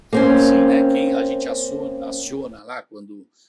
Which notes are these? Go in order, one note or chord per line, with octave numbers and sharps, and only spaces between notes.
A#3 C4 C#4